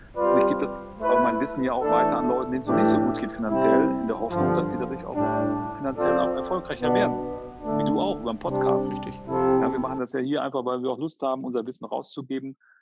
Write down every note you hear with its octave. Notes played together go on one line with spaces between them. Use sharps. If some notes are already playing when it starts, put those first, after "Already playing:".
G3 C4 F4 B4 D5
A3 E4 B4
E3 A3 D4 A4
A2 E3 A3 D4 G4
C3 G3 C4 E4
G2 D3 F3
A2 G3 D4
F3 C4 F4 A4 D5
B2 B3 D4
D3 A3 D4
C3 G3 D4
C3 F3 C4 E4 A4